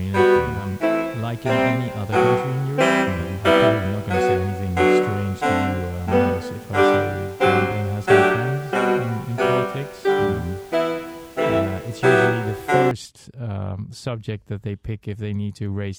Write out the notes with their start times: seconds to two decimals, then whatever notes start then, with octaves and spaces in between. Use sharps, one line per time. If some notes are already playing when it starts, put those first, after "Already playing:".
0.15 G3 B3 F#4
0.80 E3 A3 C4 E4
1.46 C3 G3 C4
2.13 A2 F#3 B3 F#4
2.78 E3 G3 C4
3.44 C3 G3 B3 E4
4.11 F#3 B3 F#4
4.77 D3 F#3 B3 D4 F#4
5.43 D3 A3 C4
6.08 A2 G3 B3
6.74 D3 G3 D4 G4
7.41 D3 F#3 C4 G4
8.07 F#3 A3 D4 G4
8.73 B2 G3 C4 F#4
9.38 C3 G3 B3 F#4
10.05 D3 G3 D4 G4
10.71 E3 B3 E4
11.36 C3 E3 A3 E4
12.03 F#3 B3 E4 G4
12.69 D3 F#3 C4